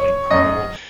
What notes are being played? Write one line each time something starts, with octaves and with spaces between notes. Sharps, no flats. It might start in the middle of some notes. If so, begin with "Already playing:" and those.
Already playing: C#5
F#2 D#5